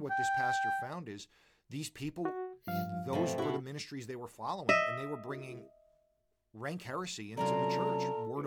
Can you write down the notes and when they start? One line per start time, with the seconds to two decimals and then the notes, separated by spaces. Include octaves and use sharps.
0.11 G5
2.25 F#4
2.67 G2 F3 F5
3.13 B2 A3 C4
3.38 B2 E4 F#4 G4
4.69 D#5 E5
7.37 C3 F#3 C#4 F4 A4 A#4 D5 A#5